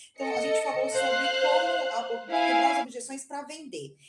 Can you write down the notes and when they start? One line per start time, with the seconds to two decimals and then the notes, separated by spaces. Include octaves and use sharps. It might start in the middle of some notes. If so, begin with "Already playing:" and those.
0.18 A4 D#5 C#7
0.94 C5 F5 F#6
2.30 E4 F5 G#5